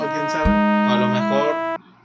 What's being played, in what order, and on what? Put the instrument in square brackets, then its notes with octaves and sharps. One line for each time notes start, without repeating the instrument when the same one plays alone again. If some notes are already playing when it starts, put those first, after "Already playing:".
Already playing: [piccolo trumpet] D#4
[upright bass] G#3
[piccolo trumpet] E4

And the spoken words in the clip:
O quién sabe. O a lo mejor